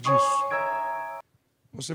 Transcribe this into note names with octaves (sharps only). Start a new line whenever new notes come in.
C#5 G#5 C#6 D#6 C7
E5 A#5 E6 G#6 D7